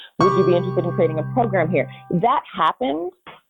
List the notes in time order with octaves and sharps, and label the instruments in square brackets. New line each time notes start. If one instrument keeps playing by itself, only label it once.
[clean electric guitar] C2 [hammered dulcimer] G4 B5 [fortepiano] C#6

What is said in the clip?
would you be interested in creating a program here? That happened